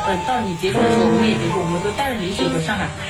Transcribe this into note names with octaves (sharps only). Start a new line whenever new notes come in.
A5
A2 A3 A#3
A5 C6
C4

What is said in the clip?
等到你结束的时候，我们也结束，我们都带着你一起回上海。